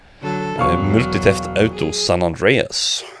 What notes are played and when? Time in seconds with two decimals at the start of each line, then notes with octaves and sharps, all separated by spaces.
0.21 D3 F#3 A4
0.57 E1 F#3 F5 C#6
1.72 G#4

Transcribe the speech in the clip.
eh, Multiteft Auto San Andreas